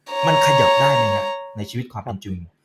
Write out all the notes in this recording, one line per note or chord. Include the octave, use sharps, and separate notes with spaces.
C#5 A#5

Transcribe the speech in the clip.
มันขยับได้ไหมฮะในชีวิตความเป็นจริง